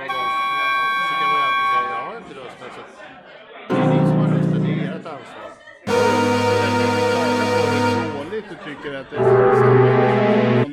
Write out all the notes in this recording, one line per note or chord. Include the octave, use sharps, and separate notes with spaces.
G5 C#6
B2 D3 D#3 F#3 G#3 C4
G#2 B3 A#4
B2 G#3 A3 G4 G#4